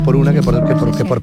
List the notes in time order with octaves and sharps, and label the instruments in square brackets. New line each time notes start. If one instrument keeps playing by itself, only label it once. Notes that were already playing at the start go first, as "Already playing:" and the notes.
Already playing: [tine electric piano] D#3 [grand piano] E4
[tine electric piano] F#3
F#3
D#3
[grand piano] D#4
[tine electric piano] E3 [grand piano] D4
[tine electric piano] G#3